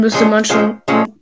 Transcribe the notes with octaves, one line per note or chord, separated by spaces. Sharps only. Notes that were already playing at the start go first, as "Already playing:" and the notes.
A#2 F3 G#3 C#4
A#2 F3 G#3 C#4
A#2 F3 G#3 C#4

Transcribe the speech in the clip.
müsste man schon einen